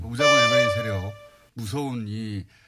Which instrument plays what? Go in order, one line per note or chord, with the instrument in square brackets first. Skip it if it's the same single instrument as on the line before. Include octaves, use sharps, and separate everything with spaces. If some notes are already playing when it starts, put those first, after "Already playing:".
[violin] D5